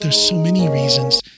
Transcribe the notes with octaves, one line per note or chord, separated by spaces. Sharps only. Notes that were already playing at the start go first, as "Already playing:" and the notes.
Already playing: G#3
D#4
A#3 C#4
C#4